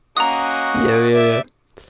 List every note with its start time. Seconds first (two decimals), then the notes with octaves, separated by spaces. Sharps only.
0.17 A#3 C#4 F#4 D#5 F#5 A#5 D#6
1.11 D5 E5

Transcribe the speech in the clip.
jo, jo, jo.